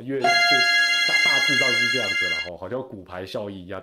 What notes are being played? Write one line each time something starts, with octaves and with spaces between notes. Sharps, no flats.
F5 F6 G#6 C7